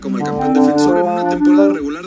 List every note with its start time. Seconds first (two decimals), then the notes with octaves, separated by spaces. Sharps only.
0.03 G3
0.19 D3
0.37 C4
0.54 D3
0.71 D4
0.88 F3
1.05 F3
1.22 D4
1.39 D4
1.56 G3